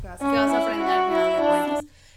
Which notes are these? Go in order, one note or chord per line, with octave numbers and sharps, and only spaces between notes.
C#4
E4
F#4
E4
D4